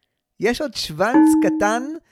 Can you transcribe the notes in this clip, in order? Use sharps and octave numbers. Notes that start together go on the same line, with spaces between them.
D#4